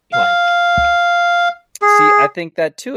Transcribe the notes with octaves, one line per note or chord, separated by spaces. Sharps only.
F5
G#4